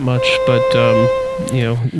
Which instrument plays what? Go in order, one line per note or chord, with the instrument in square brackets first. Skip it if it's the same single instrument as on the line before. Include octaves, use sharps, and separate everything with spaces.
[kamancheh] C5